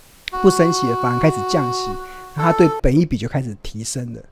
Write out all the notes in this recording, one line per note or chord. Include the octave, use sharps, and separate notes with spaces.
F#4
A4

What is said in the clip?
不升息，反而开始降息，那它对本一比就开始提升了。